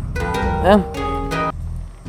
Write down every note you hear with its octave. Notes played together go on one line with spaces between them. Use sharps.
F2 B4
G3 A#4
C#4 G#4
E3 A#4 D#5 G5 B5